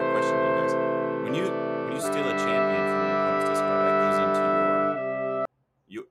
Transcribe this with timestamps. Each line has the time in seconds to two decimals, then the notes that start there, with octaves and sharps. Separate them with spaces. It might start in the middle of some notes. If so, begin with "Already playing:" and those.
Already playing: C3 E3 A3 C5
1.27 D5
2.00 G2 D3 G3 E5
4.94 C3 G3 E5